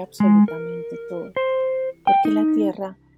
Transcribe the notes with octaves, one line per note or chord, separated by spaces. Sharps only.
G#3
A#4
C5
G5
D#4